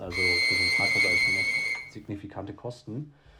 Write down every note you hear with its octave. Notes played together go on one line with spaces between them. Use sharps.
C7 C#7